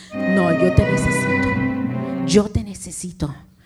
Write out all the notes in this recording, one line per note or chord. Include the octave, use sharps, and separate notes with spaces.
G2 F#3 C4 D#5
C3 F#3 A3
E2 C3 D#3 G3 B4
G2 F#3 C4
B2 A3 C4
C3 F#3 C4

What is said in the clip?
no, yo te necesito, yo te necesito,